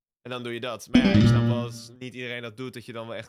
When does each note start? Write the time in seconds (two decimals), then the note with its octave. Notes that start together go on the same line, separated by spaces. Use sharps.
0.95 B3
1.04 G3
1.14 G#2
1.24 A#2